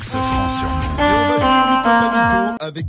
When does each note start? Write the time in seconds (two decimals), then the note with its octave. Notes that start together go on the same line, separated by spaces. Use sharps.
0.12 C4
0.98 D4
1.41 C4
1.84 A#3
2.13 A#3